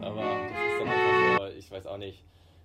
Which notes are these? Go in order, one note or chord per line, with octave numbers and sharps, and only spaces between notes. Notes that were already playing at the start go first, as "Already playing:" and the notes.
Already playing: A2 F3 G#3
D4 F#4
F4 G#4
B2 F#3 F#4 A4